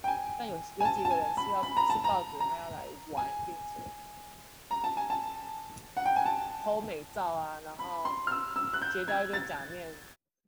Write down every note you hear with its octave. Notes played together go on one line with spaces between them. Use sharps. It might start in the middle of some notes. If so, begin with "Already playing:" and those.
G5
G#5
G#5
A5
A5
G#5
B5
B5
A#5
A5
A#5
A#5
G#5
A#5
A5
G#5
A5
F#5
G5
G#5
A5
B5
C6
F6
E6
E6
F#6
G6
G#6
A6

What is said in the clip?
但有有几个人是要是抱着他要来玩，并且 po 美照啊，然后 结交一堆假面